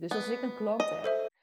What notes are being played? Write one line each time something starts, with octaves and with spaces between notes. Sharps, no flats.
B3
D#5
A4 C5 E5